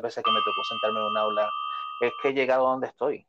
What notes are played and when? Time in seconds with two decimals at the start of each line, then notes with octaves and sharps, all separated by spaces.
0.25 D6 D#6 G7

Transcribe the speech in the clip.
veces que me tocó sentarme en un aula, es que he llegado a donde estoy.